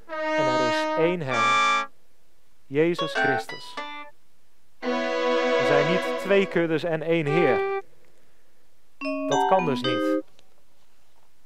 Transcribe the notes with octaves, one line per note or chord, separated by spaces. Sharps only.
D#4
A3 C#4 D6
C#5
A3 C4 F#5 G5
B5
D4
B3 E4 C#5
G4
C#4 D#5
G4 F#5 A5 A#5
B3
D#4 G4 C5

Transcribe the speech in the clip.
en er is één herder. Jezus Christus. Er zijn niet twee kuddes en één Heer. Dat kan dus niet.